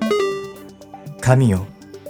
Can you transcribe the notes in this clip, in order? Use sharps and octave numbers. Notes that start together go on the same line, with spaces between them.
A3
G#4
G4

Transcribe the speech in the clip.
神よ、